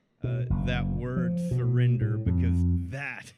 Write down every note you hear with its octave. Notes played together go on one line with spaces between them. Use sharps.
B2
F#1
F3
B2
A2
F2